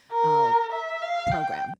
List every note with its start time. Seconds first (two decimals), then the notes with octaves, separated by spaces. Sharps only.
0.12 A#4
0.72 E5
1.01 F5
1.31 G5